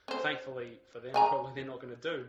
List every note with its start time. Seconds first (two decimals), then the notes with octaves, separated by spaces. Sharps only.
0.08 C#4 C5
1.14 C#3 G#5 A#5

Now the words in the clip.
thankfully for them probably they're not going to do.